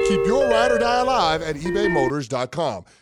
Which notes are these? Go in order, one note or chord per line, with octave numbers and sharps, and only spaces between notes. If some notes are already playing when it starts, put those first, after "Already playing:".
Already playing: G4 A#4
D5
A4 C#5
F4
E4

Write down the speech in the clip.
Keep your ride or die alive at ebaymotors.com.